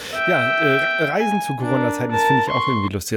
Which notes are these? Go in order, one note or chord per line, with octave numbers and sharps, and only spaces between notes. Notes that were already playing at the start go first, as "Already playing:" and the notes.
E5 G5
G#5
D4 A#4
A#4 A5
C6 C#6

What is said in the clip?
ja, äh, Reisen zu Corona-Zeiten, das finde ich auch irgendwie lustig.